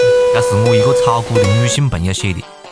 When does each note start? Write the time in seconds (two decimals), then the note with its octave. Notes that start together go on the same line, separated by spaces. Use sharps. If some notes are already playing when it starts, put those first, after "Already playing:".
Already playing: B4
0.66 B4
1.35 B4
1.44 C#5